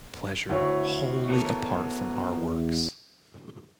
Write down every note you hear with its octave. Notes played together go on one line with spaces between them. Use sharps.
D2 E4 C#5
B3 A4 A#4
E2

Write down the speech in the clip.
pleasure wholly apart from our works.